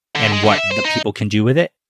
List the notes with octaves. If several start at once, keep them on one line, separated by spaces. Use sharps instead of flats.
D3
G#3
D3
E5
C5
D#4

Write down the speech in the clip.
and what the people can do with it.